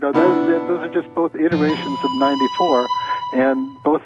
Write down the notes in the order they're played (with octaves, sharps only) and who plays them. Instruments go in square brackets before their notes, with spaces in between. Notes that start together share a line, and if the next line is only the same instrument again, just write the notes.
[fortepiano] B2 B3 D4 E4
[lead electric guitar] F3
B5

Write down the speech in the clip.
know, that, that, those are just both iterations of 94, and both